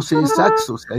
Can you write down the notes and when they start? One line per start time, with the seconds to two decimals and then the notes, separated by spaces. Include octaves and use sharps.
0.14 A#4
0.22 C#4
0.29 A4
0.36 E4
0.43 A4